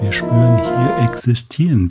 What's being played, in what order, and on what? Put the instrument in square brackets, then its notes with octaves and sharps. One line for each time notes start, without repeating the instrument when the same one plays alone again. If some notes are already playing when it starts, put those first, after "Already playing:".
Already playing: [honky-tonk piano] F3 A#3 D#4
[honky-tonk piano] F3 A#3 D#4 [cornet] E4
[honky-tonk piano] F3 A#3 D#4 [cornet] F4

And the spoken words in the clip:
Wir spüren, hier existieren